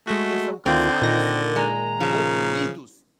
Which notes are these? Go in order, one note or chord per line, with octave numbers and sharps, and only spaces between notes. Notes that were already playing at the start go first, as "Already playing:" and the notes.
G#3 A3 F#4
D2 D3 D#3 C4 F4 G6
A#2 D#3 A#6
G#3 A#5
C#3 F3